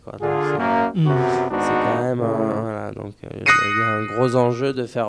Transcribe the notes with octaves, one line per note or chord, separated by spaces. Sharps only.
D3 F4 G#4
F#2 A#3
F#2 C3 F#3 B3 F#4
G#1 G#2 B3 D4 D#4 F#4
A2 C#3
D#6 F#6 A#6 C7 C#7 D#7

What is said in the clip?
Quoi. Donc c'est mm. c'est quand même un, voilà, donc euh, il y a un gros enjeu de faire